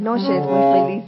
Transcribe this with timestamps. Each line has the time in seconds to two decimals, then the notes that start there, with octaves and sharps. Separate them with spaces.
0.12 G3
0.21 C#4
0.30 D3
0.39 C#3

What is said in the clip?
noches, muy feliz